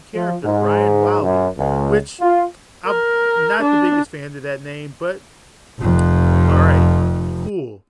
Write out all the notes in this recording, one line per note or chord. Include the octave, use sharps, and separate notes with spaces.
F3
G#2
F#2
C#2
F4
A#4
D4
F1 F2